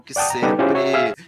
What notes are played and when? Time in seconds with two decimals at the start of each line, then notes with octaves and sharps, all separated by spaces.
0.16 D5 F#5 G5 A5 D#6
0.30 A#5
0.42 G3 B3 D#4 G4 A4 B4
0.59 C#4 E4 F4 G4 G#4 C5
0.74 F#4 C#5 E5
0.93 G#4 E5 F5 G#5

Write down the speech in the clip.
que sempre